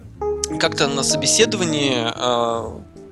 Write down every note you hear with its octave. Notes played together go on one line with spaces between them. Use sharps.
G#4
D#3
A#3
D#4
A#2
D4